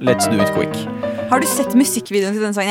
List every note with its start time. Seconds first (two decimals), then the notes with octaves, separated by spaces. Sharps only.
0.07 G2 D#5
0.18 F5
0.23 D#3 E5
0.38 G3 D#5
0.55 D#3
0.71 A2
0.87 B3
1.03 A2 D5
1.18 A2 D5
1.34 G3 C5
1.45 C5
1.51 B3
1.56 C#5
1.67 G3
1.83 B2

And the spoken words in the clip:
Let's do it quick'. Har du sett musikkvideoen til den sangen?